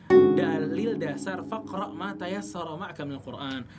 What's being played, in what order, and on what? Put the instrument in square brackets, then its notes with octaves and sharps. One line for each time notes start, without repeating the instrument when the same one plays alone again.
[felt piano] G#2 D3 C#4 [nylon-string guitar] F#4